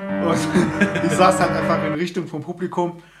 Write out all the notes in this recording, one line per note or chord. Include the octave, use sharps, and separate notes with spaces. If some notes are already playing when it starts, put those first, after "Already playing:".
Already playing: G3
G2
D#3
G1
G3
G2
D#3 C#5
G1
C#5
G3